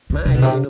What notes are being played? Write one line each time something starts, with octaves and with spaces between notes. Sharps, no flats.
D3
C3
B2
C3